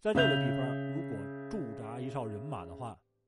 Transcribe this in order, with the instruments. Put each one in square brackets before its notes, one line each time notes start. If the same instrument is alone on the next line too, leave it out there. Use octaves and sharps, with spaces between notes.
[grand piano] C#3 E5 G6 F7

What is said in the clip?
在这个地方，如果驻扎一哨人马的话，